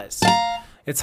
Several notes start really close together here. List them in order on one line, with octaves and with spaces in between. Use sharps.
A5 F5 A#5